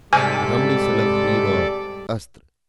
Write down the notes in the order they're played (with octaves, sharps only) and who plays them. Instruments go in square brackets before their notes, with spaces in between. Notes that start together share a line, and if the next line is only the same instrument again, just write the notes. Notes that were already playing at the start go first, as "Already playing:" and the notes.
[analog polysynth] G#2 C3 B6 [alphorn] G3 [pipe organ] A4 D5 [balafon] G#5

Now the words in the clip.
रमणी सुलभ वीर और अस्त्र,